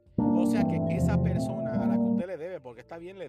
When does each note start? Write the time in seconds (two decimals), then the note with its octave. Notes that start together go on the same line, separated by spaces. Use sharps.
0.18 A#2 G3 A#3 D4
0.57 G2 E3 A3 C4
0.95 E2 C3 F3
1.34 A#2 A3 C4
1.73 A#2 G3 A#3